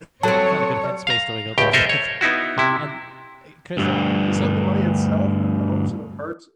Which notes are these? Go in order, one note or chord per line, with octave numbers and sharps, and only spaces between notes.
F#3 C4 A4 C#5 A5
F5 A#5
C#2 A2 G4 G5
A4 A#4 C5 D#5 E5
C#5
B3 D#4 E4 F#4
C3 E4
D2 G2